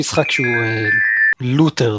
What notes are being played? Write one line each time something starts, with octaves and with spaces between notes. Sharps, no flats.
D#7
D7
C7
G#6
G6
A6
G#6
B6
A#6
A6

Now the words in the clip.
משחק שהוא אה, looter,